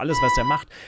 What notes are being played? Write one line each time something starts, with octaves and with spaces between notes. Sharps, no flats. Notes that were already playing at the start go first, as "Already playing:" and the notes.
B5